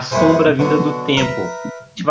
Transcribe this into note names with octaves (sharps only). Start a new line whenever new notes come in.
F#2 G#3 B3 E4 G#4 C5
B2 D3 F#3
A#4 B4 E5 A#5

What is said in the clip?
sombra vinda do tempo. Tipo